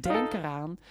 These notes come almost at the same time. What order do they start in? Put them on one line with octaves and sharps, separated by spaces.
F4 D#4 A4